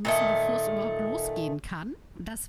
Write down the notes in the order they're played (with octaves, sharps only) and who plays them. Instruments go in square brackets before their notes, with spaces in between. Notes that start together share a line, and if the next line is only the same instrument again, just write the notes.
[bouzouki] A#2 D#3 A3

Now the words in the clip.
müssen, bevor es überhaupt losgehen kann. Das